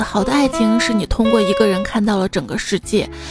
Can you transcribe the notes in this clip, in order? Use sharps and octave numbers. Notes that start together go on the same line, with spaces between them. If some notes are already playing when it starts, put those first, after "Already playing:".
C4
E4
C#5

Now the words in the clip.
好的爱情是你通过一个人看到了整个世界，